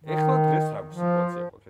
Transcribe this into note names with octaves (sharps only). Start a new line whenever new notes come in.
D#3
F3